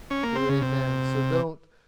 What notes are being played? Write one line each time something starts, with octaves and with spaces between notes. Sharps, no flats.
C#4
A#3
C4
C#3
C3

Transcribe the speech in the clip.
they're amen. So don't